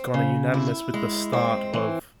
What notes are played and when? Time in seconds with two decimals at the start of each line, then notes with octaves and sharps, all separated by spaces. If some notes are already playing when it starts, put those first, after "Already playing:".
Already playing: C4
0.14 C#3
0.54 E4
0.94 G#3
1.33 C4
1.74 E3